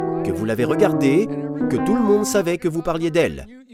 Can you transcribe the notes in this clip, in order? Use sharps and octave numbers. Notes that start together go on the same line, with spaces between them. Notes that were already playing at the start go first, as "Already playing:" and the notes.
Already playing: E3 F#4 G4
D#3
E4
D#4
C#4
D3
D#3 B3
C4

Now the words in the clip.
que vous l'avez regardée, que tout le monde savait que vous parliez d'elle